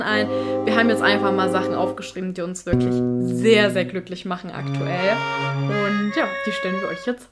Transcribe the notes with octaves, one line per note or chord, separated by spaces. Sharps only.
G#2 C4 G4
B2
C#3 D6
A#4
G#4 A#6
C#5
C#6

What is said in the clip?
ein. Wir haben jetzt einfach mal Sachen aufgeschrieben, die uns wirklich sehr, sehr glücklich machen aktuell. Und ja, die stellen wir euch jetzt